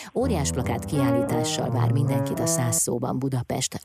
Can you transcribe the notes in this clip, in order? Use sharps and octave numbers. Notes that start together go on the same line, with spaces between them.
E2
G2
C#4
D#3
A#2
C#3
E3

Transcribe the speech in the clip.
Óriás plakát kiállítással vár mindenkit a száz szóban Budapest.